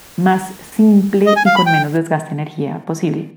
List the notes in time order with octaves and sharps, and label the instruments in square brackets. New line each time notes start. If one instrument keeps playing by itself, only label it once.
[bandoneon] D#5
G#5
F5
B5
G5